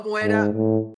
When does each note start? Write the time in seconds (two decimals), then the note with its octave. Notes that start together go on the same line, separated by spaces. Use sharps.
0.23 G#2
0.53 A2